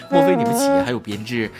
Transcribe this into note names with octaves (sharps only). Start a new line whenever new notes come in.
C#4
A#3
C#4